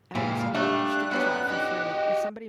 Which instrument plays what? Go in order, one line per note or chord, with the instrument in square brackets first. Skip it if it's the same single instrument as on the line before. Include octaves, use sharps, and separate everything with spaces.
[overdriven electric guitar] A#2 G#3 [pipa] E3 G3 B5 [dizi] F5
[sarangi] G3 [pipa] A3 A#3 F#4 [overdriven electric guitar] D4 [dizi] F#6
[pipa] D3 F#3 G3 [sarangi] B3 [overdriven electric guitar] C#4 F#4
[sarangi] D#4 [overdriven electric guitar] F#4 G4
[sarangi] D#5